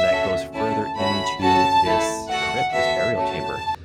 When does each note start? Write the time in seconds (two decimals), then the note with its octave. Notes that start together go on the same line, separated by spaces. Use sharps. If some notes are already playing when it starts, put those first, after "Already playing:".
Already playing: E5
0.10 C#4 F#4 A4
0.54 A3 C#4 E4 A5
0.97 A3 C#4 F#4 B5
1.41 C#4 F#4 A4 A5
1.85 A3 E4 A4
2.29 A3 F#4 A4 F#5
2.73 B3 F#4 A4 E5
3.16 A3 C#4 F#4 A5